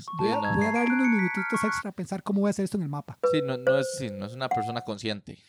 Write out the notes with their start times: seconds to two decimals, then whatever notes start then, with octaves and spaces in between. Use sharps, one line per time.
0.08 C#6
0.19 A5
0.33 A#5
0.45 G#6
0.62 C7
0.76 D7
0.90 F#6
1.04 C#7
1.19 B6
1.37 F6
1.54 C#6
1.68 F#6
3.24 B4
3.67 C5
4.51 F#5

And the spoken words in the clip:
Voy, a, no, voy a darle unos minutitos extra a pensar cómo voy a hacer esto en el mapa. Sí, no, no, es, sí, no es una persona consciente.